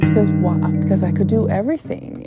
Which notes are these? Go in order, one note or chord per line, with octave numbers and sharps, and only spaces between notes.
G2 D#3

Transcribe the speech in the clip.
because why because i could do everything.